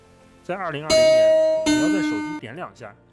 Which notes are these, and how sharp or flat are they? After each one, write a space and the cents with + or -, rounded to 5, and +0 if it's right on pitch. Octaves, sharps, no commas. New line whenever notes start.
D#4 +30
D#4 -45